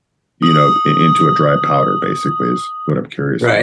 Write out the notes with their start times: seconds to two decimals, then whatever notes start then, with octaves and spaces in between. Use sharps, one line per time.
0.42 D#6 F#7